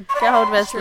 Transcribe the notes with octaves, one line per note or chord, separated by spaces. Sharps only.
C#6
D5
B5
G5
C6